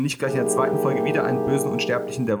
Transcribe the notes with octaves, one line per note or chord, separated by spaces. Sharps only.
D#3 F#3 A#3 E4 G4 G#4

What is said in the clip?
nicht gleich in der zweiten Folge wieder einen bösen Unsterblichen der